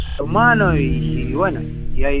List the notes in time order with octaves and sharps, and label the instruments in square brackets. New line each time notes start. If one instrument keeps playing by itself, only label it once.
[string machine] A#2 D#3